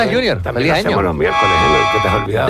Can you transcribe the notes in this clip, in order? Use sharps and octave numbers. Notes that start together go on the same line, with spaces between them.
E5 G#5 C#6 D6